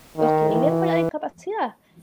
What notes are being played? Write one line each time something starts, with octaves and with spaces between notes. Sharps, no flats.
D#3
E3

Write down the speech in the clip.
los que viven con la discapacidad,